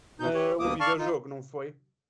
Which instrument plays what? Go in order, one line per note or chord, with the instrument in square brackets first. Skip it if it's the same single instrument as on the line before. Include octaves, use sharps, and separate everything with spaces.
[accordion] D#2 B2 D#4 G6
G4 C#5
D2 G2 B2 A#3 D6 D#6
D5 F5 A5 C#6 F6
D#4 F4